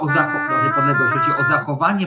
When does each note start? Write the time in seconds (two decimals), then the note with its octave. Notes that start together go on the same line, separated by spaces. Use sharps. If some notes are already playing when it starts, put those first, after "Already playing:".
0.08 D4
0.26 D4
0.48 D#4
0.71 E4
0.93 F4
1.11 D#4
1.15 E4
1.37 F4